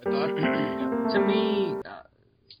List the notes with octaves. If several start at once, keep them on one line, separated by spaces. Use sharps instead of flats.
G3 A#3
A3 C4
C4
A#3
A3
G3 A#3